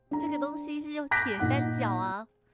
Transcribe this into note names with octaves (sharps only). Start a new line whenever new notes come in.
D4 A#5
D6 F#6 G6 A#6 B6 D7
A#2 D#4 F#5 F#6